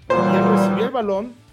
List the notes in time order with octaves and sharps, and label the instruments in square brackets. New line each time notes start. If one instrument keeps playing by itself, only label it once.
[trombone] A#2 [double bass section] E3 F#3 G3 [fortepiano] C5